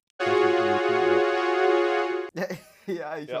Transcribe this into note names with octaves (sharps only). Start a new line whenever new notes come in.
F4 F#4 G#4 C#5 F#5